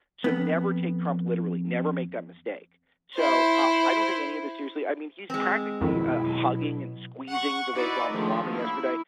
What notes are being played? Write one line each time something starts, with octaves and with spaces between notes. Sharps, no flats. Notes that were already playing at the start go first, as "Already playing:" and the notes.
F2 B3
E4 C5
G#3 C4
F2 B2 D#3 F#3 E4
F#5 C#6
D#4 E4 F#4 B4 D5
D3 D#3 F3 G#3 A3
A#3 E4